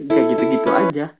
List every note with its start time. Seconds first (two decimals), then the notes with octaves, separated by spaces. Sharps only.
0.10 E4 A4
0.38 E4
0.66 C#4 B4